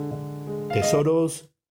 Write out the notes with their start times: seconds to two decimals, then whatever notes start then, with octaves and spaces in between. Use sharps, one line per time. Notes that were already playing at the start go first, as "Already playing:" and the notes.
Already playing: D3 G#3
0.11 D3
0.47 G#3
0.70 F5
0.81 G#3 D#5